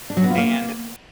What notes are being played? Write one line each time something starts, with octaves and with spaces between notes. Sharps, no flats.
D4
F#3
B3
F4
A#3